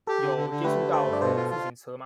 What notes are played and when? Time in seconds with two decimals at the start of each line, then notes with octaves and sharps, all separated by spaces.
0.07 G4 A4
0.22 D3
0.36 D3
0.50 D3
0.64 A3 G4 B4
0.79 D3
0.93 A3 A4 C5
1.07 G2
1.13 D5
1.21 B2 A4 C5
1.36 F4
1.50 F4